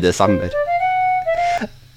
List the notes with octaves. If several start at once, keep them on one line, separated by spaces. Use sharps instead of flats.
C5
D5
F5
F#5
E5
F5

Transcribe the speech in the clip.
desember.